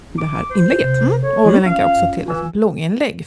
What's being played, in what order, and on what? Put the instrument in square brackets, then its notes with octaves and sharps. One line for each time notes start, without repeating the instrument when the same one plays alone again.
[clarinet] D6
C5
[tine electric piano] C3
[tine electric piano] A4 [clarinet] C#5
[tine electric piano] C#4 F4 [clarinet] F5
[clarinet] E3 [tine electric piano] F4 G#5 E6